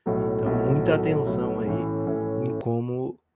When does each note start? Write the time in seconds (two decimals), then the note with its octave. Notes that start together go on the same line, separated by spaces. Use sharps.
0.06 B1 A2 F#3 A3
0.46 B1 A2 F#3 A3
0.86 B1 A2 F#3 A3
1.26 B1 A2 F#3 A3
1.66 A2 E3 A3 C#4
2.06 A2 E3 A3 C#4